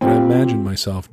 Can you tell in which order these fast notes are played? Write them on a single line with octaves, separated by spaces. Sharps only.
C4 F4 G4